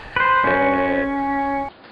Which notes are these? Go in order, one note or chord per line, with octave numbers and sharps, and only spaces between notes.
B4 C5
C#4